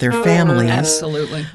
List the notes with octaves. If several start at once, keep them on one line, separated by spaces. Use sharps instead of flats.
A#3
G#3
F#3
F3
E3
D#3